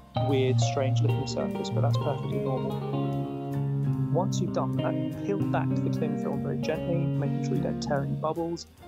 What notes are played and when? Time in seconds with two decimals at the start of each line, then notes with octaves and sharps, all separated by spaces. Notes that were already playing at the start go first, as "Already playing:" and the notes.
0.16 A#2 D#5 G5
0.47 A#2
0.62 C#5 F5
0.78 A#2
1.08 A#3 G4 A#4
1.40 G3
1.55 G4 A#4
1.71 A#2
1.95 C5
2.01 C#2 G4 A#4
2.32 G#3
2.46 C5
2.57 A#4
2.63 C#2
2.70 G#4
2.82 G4
2.93 C#3 C#4 F4
3.25 C#3
3.55 C#2
3.87 C3
4.17 C2
4.48 C3
4.78 D#3 C4 D#4
5.10 D#3
5.40 C3
5.70 G3 C#4
6.02 A#3
6.32 C#2
6.63 C#3 C#4
6.93 C#3
7.25 A#3
7.55 F3
7.86 C#2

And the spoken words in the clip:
weird, strange looking surface, but that's perfectly normal. Once you've done that, peel back the cling film very gently, making sure you don't tear any bubbles.